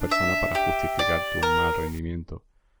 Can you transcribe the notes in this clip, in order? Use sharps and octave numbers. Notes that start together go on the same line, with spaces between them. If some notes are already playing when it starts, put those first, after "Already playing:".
Already playing: D4
E5
G4
D5
A#4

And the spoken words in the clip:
persona para justificar tu mal rendimiento.